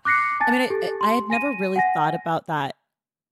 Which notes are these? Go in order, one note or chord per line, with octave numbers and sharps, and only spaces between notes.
D6 F#6 A#6 C7 C#7
G#5 A5 A6
G4 A4
C6
G#5 A#6 D#7
F#5 G#5 A#6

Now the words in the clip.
sure. I mean, I, I had never really thought about that